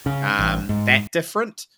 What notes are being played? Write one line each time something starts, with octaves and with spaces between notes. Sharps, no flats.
C#3
A1
G#2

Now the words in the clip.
um that different.